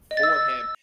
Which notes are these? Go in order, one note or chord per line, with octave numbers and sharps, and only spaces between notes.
D#5
A6
E6